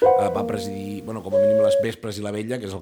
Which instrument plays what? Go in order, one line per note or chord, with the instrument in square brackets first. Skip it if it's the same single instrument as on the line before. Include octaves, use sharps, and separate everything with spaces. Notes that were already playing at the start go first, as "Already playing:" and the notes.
[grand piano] B4 C5 F#5
A#3
[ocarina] C#5